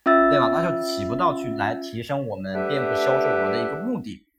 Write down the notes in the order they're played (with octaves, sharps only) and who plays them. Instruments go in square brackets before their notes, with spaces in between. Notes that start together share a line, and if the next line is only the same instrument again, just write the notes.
[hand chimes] C#4 F4 E5 E6 A6
[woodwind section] A3 D4 G4 B4 E5 F#5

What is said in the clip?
对吧？那就起不到去来提升我们店铺销售额的一个目的。